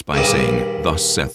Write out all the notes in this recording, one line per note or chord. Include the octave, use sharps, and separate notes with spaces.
A#1 G2 D#3 G3 D#5 D6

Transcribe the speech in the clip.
by saying, Thus saith